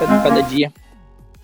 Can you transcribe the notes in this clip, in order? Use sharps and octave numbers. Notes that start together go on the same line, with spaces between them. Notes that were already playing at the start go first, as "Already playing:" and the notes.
Already playing: F4
G#3 C4
A#3 C#4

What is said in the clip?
de cada dia.